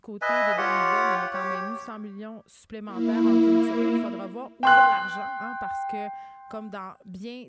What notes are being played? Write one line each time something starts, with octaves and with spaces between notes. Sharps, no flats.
B4 D#5 E5 G#5
F4 G4 C#5 F#5
G4 C#5
A#3 E4
G5 C6 F#6